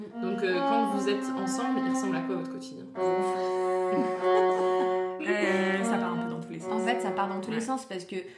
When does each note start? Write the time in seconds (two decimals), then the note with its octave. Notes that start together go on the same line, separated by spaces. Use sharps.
0.12 A#3
0.53 C#4
0.93 C4
2.96 F#3
3.37 F#3
4.18 F#3
4.59 F#3
5.40 F#3
5.81 A#3
6.63 F#3